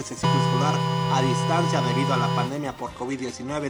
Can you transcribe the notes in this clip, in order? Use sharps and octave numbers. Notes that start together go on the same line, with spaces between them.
C3 E3 B5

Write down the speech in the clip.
ese ciclo escolar a distancia debido a la pandemia por COVID-19.